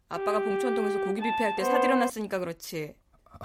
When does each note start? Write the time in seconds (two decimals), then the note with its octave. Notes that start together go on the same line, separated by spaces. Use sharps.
0.15 G4
1.21 A5
1.60 B3 C5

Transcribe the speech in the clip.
아빠가 봉천동에서 고기 뷔페 할 때 사들여 놨으니까 그렇지.